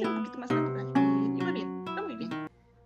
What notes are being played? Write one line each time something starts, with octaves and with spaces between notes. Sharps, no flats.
B3 E4
C3 D#4
F#3 C#4
F#3
E4
D#3